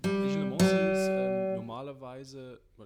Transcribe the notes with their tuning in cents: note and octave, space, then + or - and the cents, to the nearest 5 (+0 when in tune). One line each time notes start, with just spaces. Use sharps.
G3 +5
G3 -45